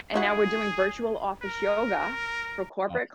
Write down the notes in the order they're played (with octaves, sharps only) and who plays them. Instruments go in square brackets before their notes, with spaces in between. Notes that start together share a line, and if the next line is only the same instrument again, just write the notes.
[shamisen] D#4 E4 F#4 [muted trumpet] G#4
[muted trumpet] A#4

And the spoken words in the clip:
And now we're doing virtual office yoga for corporate oh.